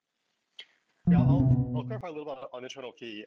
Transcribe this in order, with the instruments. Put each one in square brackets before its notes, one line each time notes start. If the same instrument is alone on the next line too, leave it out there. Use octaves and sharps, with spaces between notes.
[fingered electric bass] F3
B2
C#3
C3
B2